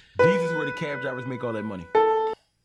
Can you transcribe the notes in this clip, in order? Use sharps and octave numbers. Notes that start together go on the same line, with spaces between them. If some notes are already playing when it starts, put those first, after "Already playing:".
B4
A4